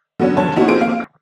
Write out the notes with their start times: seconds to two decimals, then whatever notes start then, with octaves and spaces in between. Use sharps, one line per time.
0.19 D3 F#3 B3 C#4 D4
0.36 F1 C#5 A5
0.56 A#3 B3 D#4 E4 F#4 G4
0.67 C4 F4 G#4 A4 C5 D7
0.80 A#3 F5